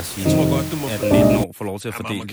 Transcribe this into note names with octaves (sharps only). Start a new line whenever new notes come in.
F2 C3 D#3 G3 D#4 D#5
C5
C2 A#2 G#3 D4 D#4 D5
D#5